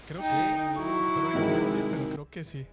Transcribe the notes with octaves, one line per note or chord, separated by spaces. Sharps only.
D#4 G5
F#3 E4 C#6
C3 D#3 G#3